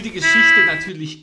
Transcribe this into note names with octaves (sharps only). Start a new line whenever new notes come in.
E4